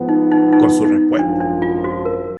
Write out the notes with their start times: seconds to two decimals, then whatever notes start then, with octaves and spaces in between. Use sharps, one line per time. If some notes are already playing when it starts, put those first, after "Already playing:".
Already playing: G#2 F3 B3
0.09 D#4
0.31 D#4
0.52 D#4
0.85 D#4
1.18 G#1 F#2 F3 D4
1.41 D4
1.62 F4
1.84 F#4
2.05 A#4